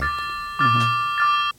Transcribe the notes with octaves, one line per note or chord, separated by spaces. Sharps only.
D6 F6 A6
D6 F6 A6
D6 F6 A6